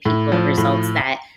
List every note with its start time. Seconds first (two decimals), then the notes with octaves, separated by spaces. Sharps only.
0.05 A2
0.32 F3
0.58 A2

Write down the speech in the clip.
people results that